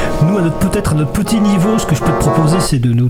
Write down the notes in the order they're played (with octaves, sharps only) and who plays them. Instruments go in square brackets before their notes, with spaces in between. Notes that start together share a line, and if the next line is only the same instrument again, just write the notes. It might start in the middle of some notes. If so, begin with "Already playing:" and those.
Already playing: [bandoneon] A#2 F#3 A3 D#4
A#2 F#3 A3
A#2 F#3 A3 G#4
G4
F#4 G#4
F4 G4
A#2 F#3 A3 F4 G4
E4 F#4
F4 G4